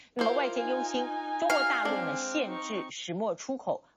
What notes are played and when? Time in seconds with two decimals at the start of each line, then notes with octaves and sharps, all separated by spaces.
0.19 E4 F4 G4 A#4 C5 F5
0.58 D#4 G#5
1.50 F#4 F5
1.85 G#3 C4 D4
2.48 D#4 C#6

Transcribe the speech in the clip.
那么外界忧心，中国大陆呢限制石墨出口。